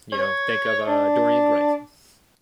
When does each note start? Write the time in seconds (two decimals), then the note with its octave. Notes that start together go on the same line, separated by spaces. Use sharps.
0.13 C#5
0.87 D4